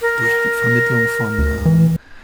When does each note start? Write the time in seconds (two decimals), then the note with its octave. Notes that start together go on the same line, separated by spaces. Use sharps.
0.02 A#4
1.38 D2
1.65 E3